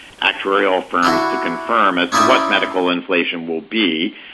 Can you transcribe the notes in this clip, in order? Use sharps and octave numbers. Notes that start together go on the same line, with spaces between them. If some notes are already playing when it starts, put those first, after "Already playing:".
D4 E4 F#4
C#4 D#4 E4 D5 E5 G#5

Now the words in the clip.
actuarial firms to confirm as to what medical inflation will be